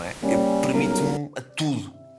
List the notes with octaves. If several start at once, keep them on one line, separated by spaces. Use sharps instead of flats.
G3 A#3 C#4
B1 G3 A#4